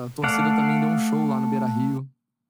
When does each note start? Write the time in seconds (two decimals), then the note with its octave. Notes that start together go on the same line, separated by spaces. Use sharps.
0.23 A3 A4 D5 F5 F#5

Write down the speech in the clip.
a torcida também deu um show lá no Beira Rio.